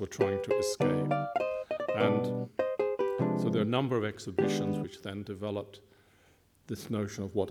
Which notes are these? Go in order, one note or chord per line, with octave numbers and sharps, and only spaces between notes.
G4 B4
G#4 C5
D3 G3 B3 D#4 B4 D5
D5 F5
F5
C5 D#5
D#5
D5
C5 D#5
B2 G3 B3 D4 B4 D5
C5 D#5
G#4 C5
G4 B4
C3 F3 G#3 D4
D#3 G#3 B3 D4 G4